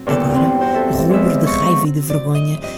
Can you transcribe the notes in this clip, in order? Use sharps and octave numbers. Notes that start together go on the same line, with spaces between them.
E2 G2 A#2 D3
C4 C6
A4 E5
E2 F3 G#3 E5
C#6